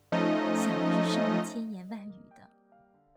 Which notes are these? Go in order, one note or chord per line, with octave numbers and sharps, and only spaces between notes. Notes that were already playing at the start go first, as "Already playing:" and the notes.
F3 A3 C#4 D#4 D#5